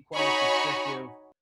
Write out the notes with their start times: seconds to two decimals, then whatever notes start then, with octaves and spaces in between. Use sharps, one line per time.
0.15 D#4 F#4 C#5 G#5 B5 C#6